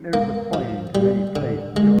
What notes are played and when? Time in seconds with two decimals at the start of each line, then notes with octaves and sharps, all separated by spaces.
0.13 A#3
0.53 F3
0.95 G3
1.36 D3
1.76 G#3